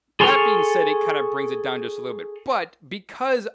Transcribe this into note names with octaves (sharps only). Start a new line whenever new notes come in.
G#4 A4 C6 C#6 F6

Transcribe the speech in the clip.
that being said it kind of brings it down just a little bit but because